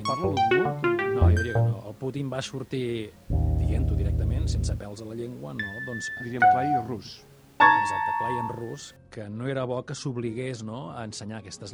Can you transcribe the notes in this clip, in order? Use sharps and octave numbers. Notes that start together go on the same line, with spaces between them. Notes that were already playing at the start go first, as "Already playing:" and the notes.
C#6
G2
G5
F#4
D3
F4
G4
F2
G6
A#2
A1 D#2
A6
F#5
A5 A#5 C#6 G#6 A6